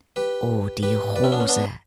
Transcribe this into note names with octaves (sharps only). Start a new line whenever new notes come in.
G4 B4
G4 B4
B4 D5
C#4 E4
B3 D4
C#4
B3 D4